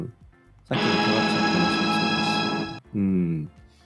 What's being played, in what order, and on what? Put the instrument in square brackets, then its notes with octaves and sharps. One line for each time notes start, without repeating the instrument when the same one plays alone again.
[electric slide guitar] A2 E3 G#3 [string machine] G#5 E6 G#6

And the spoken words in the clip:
うん、さっきの科学者の話もそうですし、うん、